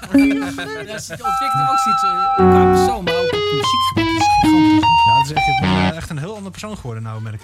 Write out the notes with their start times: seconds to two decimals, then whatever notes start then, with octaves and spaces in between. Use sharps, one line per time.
0.14 C#4 D7
1.24 G5 E6
2.38 F#2 B2 F#4
3.08 B4
3.33 G#4
3.64 C6
3.98 E4
4.21 G#5
4.44 D#4
4.83 A#5
5.37 G5
5.62 F#2